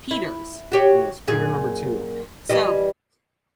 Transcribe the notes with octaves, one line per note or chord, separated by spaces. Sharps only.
E4
F#4 G4 C#5
F#2 A#2 G#4
E3 G3 D#5